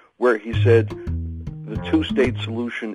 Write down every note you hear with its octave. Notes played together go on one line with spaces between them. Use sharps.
G#2
F4
E2
D#3
F2
A3
G#2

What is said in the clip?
where he said the two-state solution